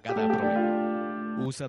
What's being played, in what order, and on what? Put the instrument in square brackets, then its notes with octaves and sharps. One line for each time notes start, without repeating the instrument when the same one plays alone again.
[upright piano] G4
[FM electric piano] A3 [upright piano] A4
[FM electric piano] A3 [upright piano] G4
[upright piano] D4
[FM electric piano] A3
[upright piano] F4